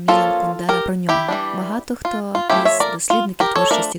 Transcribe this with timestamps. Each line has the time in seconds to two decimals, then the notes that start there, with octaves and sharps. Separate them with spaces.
0.08 F3 A#3 C#4 F4 A4
0.69 G4 A#4
1.09 E4 G4
1.28 E3 G3 D4
2.05 F4
2.35 F4
2.49 F3 A3 C#4 E4 G4
2.65 C#5 E5
2.80 A#4 D5
3.10 F4
3.40 G4 A#4
3.55 A4 C#5
3.70 F3 A3 D4 A#4 D5